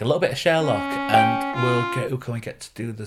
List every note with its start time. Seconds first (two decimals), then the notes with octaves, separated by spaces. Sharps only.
0.61 C#4
1.14 G5
1.55 F4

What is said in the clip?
a little bit of Sherlock and we'll get who can we get to do the